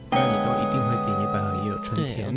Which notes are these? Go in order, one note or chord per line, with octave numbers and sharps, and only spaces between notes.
D3 G#3 A#3 B3 C#5 G5 D#6